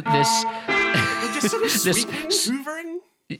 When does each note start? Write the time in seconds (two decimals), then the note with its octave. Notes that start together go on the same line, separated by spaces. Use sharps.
0.05 A3
0.68 A3 E4 G4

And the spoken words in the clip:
this They're just sort of this- sweeping, hoovering.